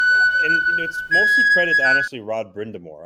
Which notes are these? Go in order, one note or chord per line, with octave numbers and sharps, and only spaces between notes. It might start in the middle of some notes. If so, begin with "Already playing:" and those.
Already playing: F#6
G#6
G#6
F#6